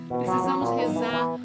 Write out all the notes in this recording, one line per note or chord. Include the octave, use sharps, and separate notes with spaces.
B2
F#3
F#3
A#2
D#4
E3
E3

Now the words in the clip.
precisamos rezar